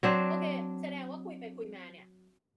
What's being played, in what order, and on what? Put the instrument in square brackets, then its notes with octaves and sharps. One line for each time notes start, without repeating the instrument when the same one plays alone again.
[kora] F#3 C4 D4 C5